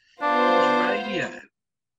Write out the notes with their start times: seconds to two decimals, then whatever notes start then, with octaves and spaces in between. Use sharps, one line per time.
0.22 B3 D4 F4 C5